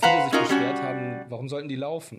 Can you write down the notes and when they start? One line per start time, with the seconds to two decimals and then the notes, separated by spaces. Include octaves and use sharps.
0.02 B4 C5 F5 F#5 A#5
0.32 C#4 D#4 F4 F#4 A#4 D#5
0.49 G3 C#4 F#4